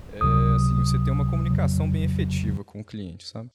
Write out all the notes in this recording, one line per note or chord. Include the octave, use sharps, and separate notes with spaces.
C#2 C3 F#3 D#6
F2 C#3 F#3